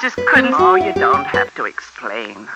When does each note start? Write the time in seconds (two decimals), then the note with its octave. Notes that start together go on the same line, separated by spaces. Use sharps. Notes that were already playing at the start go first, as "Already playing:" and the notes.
0.18 B4
0.35 C4
0.59 F#4
0.81 E4
0.96 G4
1.13 G5
1.34 B4